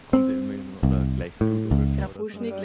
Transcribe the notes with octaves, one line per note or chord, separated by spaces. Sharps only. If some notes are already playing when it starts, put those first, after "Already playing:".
C4
C2
A2
C#2